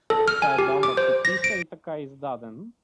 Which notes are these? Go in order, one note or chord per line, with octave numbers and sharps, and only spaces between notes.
A4
F6
G#5
G4
D6
C5
A#6
D7